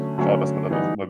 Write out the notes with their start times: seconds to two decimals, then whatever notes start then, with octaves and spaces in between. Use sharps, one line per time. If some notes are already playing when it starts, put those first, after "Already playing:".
Already playing: D3 F#3 A3 C#4
0.18 D3 F#3 A3 C#4
0.71 E3 G3 B3 D#4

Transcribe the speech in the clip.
schaut, dass man da doch immer